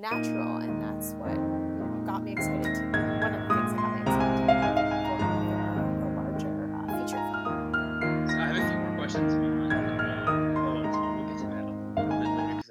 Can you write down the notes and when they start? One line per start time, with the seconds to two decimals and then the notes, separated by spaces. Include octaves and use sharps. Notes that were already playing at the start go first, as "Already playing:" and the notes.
0.11 A#2 A#3 D#4 D#7
0.68 D#2 D#3 G#3 D#4
1.24 F2 D#3 C4 D#4
1.80 A#2 G#3 D#4
2.37 D#2 D#3 G#3 C4 C7
2.65 A#6
2.93 A#1 G#2 D#3 G#6
3.22 G#6
3.50 A#1 A#2 G#3 D#6
3.78 C6
4.06 C2 C3 G#3 C4 A#5
4.20 G#5
4.48 F5
4.62 G#2 G#3 D#4 G#5
4.77 F5
4.91 G#5
5.05 A#5
5.19 G#1 G#2 F3 G#3 A#5
5.76 D#2 D#3 G#3 C4
6.32 G#2 D#3 G#3
6.88 G#2 G#3 F4 G#5
7.13 G#5
7.17 A#5
7.34 F6
7.45 D#2 D#3 A#3 F4 D#6
7.74 F6
8.01 D#2 D#3 A#3 F4 C7
8.29 A#6
8.58 G#2 F3 G#3 A#6
9.14 D#2 D#3 A#3 D#4
9.70 A#1 G#2 D#3 G#6
9.99 F6
10.27 D#2 D#3 A#3 D#4 D#6
10.56 C6
10.84 D#2 D#3 G#3 D#4 A#5
10.94 C6
11.03 A#5
11.40 G#2 G#3 C4
11.97 G#1 G#2 D#3 A#3 D#4 F5
12.11 G#5
12.25 A#5
12.39 G#5